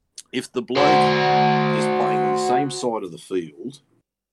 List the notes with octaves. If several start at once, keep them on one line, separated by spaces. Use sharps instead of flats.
F#4 C5